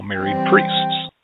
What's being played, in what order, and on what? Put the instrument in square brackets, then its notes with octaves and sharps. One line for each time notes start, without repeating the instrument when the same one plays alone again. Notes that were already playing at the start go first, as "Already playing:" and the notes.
[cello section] E3 G3 C4 [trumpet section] G5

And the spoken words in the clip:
married priests.